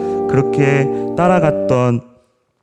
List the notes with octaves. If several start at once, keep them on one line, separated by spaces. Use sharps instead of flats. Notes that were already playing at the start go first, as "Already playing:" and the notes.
Already playing: G2 F3 A#3 D4 G4
A#2 A#3 D4
G2 G3 D4 D5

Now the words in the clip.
그렇게 따라갔던